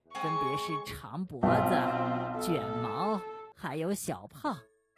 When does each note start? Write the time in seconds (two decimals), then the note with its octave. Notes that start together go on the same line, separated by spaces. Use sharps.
0.15 G#3 C4 G#5 C#6
1.43 B1 C4 F4
2.36 A4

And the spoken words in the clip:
分别是长脖子、卷毛，还有小胖。